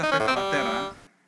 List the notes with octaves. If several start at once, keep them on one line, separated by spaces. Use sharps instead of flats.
D#4
C#4
A2
C4
G3